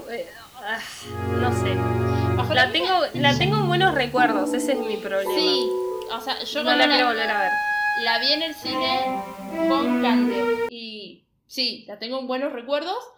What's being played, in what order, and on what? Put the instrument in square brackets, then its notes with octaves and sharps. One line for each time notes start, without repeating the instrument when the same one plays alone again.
[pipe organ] F#2 A#2 A#3 G#4
[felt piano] B2
D2
A#4
[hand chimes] A#3 D4 D#4 G4 B4 A5
A4 G5
F#4 B4 C5 A5 B5
A4
[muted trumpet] D4
G#5
[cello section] C4
G3
E4
B3
A#4